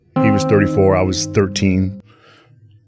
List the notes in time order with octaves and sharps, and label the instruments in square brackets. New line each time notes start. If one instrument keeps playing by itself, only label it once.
[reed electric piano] D#3 [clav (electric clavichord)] C4
[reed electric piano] D#4
G2
G3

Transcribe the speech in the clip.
He was 34. I was 13.